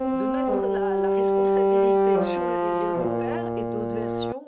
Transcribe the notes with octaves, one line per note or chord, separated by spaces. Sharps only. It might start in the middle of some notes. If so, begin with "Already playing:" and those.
Already playing: C4
G3
F3
A#2